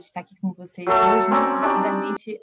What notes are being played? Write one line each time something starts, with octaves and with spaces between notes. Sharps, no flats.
F#3 A3 A4
C4 C#4 D5 A#5
D4 D#4 G4 D5